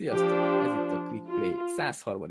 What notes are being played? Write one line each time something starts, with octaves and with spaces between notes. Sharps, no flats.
F3 D4 G4
F4